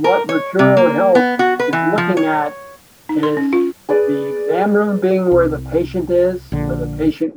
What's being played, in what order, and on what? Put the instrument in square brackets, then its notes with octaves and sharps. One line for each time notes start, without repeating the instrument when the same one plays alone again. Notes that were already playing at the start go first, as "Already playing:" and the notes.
[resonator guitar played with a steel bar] A#4
C#5
C3
A#3
B3
F#4
B4
E3
F3
C#5
[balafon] D#4
C6
C#4
F4
[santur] G#4 B4 D5
[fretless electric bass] C2
A#1 D3